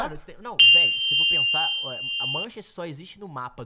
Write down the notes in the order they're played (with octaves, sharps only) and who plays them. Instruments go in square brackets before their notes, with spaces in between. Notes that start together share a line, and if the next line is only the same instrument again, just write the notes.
[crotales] F7 G7